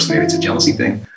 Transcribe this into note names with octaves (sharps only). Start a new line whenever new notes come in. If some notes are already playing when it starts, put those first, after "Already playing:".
Already playing: E3 C#4
E4
G2 F4
G2
A2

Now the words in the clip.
So maybe it's a jealousy thing.